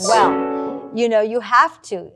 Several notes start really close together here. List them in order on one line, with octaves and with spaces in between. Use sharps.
D5 B4 F#4 A4 C#4